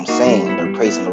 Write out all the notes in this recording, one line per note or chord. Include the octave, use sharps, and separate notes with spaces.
A#3 D#4 F#4
G3
B3 E4
G3
B3 E4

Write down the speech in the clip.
I'm saying they're praising the